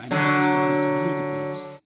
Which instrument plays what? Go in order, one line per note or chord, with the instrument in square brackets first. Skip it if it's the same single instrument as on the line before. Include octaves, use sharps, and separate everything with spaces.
[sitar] D3 F#3